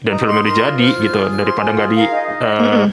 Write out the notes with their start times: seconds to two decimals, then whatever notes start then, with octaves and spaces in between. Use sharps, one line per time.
0.10 D#4 A#5
0.21 A#5
0.27 D#4 C6
0.44 A#4 C6
0.60 F4
0.78 C5
0.83 F6
0.94 F4
1.05 F6
1.11 G#4
1.27 F4 F6
1.45 C5 C6
1.61 F4 G#5
1.78 G#4
1.95 A#4 F5
2.11 D#4
2.17 D#5
2.28 D#4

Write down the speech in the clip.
dan filmnya udah jadi gitu, daripada nggak di uh,